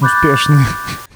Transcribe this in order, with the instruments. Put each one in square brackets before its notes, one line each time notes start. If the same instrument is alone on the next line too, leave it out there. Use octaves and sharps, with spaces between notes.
[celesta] B5 D6 F#6 G6 A6